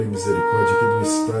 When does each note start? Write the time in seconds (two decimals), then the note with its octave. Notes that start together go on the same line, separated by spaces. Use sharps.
0.13 A#4
1.01 D#4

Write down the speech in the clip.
e misericórdia que não está